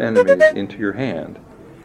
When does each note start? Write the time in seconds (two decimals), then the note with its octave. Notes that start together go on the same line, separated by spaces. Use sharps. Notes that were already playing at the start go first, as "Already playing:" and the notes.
0.16 B4
0.28 C#5
0.40 D#5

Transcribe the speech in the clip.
enemies into your hand.